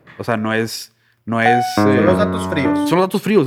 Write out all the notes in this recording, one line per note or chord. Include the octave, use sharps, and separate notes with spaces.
F#5
G#2
F#2
D4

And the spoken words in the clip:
O sea, no es... No es... son los eh, datos fríos. Son los datos fríos.